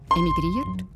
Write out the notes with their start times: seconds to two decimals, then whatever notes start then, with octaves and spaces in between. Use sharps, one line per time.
0.11 C6
0.31 E2
0.65 F2 G#2 F#3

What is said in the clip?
emigriert.